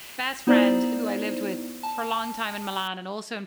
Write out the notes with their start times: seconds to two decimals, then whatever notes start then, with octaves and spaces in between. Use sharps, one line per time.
0.47 B3 D#4 E4 C5 D5
1.83 A5